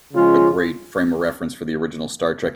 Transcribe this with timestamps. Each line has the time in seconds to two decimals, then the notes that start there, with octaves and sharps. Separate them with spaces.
0.12 C#3 F3 G#3 C#4 F4